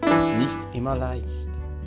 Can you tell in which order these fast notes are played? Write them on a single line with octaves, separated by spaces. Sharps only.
E4 D4 E3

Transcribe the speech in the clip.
nicht immer leicht.